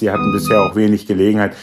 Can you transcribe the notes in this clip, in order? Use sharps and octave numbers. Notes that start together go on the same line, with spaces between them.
D#2 D#3 G3 B3 D#6
D#6